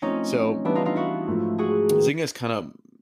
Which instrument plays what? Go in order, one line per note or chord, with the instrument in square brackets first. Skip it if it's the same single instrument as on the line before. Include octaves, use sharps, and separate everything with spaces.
[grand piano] F3 A3 C4 [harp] C#4 D#4
[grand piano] E3 G3 B3 [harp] D4 E4
[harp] D#4 F4
D#4 F4
E4 F#4
[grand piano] G#2 F3 A3
[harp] F#4 G#4
[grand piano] D#3 G#3 B3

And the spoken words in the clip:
So Zynga is kind of